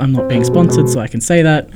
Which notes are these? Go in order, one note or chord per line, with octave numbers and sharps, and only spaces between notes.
C4
B2
G#3
B2